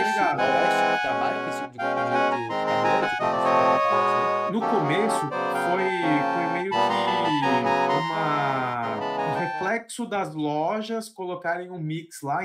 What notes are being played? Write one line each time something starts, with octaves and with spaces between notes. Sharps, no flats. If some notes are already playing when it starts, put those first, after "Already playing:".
Already playing: G5 A5
E3 G#3 C4 F#5 G#5
B2 G#3 C#4
B2 G#3 C#4 F5 G5
F5 G5
G5
F#5 G#5
G#5 A#5
D#3 G#3 C4 A#5 C6
A#5 C6
G#5 A#5
F#5 G#5
C3 F3 A3 C4 D#5
D5
C#5 D#5
B2 G#3 B3
D#3 F#3 A#3 C#4 G4 A4
F#4 G#4
G4 A4
C#3 F#3 B3 C5 D5
F5 G5
G5 A5
C#3 F3 A#3 C#4
A#2 G3 B3 A5 B5
A#5 C6
A5 B5
A5 B5
C#3 F#3 B3 G#5 A#5
G#5 A#5
A#5 C6
E3 G#3 B3
C#3 E3 G#3 B3 A#5 C6
A5 B5
G#5 A#5
G5 A5
D#3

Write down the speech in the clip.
agregado. West trabalha com esse tipo de, de, de, de, cadeira, tipo de 50 pau, assim? No começo, foi, foi meio que uma, um reflexo das lojas colocarem um mix lá.